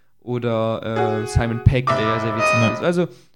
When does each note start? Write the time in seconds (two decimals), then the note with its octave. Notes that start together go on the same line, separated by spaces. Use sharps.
0.96 F#4 G#4
1.87 F1 E5 D6
2.39 D#5 D#6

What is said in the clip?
Oder äh, Simon Peck, der ja sehr witzig Ja. ist. Also,